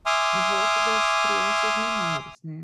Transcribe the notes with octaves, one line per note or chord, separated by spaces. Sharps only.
E5 G#5 C6 D6 D#6 F6